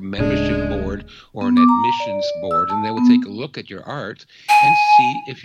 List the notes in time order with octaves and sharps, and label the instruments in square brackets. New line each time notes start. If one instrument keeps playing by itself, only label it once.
[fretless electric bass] D1 A2 C#3 [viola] G#3 [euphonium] D4
[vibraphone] B3
D6
A#5
D5
E6
A5
B3
[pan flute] G#5